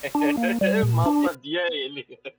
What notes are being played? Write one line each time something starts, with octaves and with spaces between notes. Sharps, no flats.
D4
A#3
G3
A#2
D4